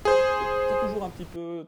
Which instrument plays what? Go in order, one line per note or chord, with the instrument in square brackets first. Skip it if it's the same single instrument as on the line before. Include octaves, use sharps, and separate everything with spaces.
[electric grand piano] G#4 C5